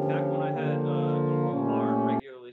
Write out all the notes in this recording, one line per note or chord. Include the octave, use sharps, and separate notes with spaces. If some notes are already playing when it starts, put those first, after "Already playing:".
Already playing: D3 F3 A#3 C#4 G4
D3 F3 A#3
A#2 A3 C#4 G4